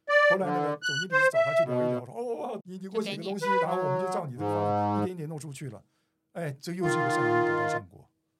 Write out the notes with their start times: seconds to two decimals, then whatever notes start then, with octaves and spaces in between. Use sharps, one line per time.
0.09 D5
0.42 D3
0.83 F#6
1.12 C5
1.34 E5
1.63 B2
3.42 B4
3.64 F#3
4.37 G#2
6.82 D#3 F4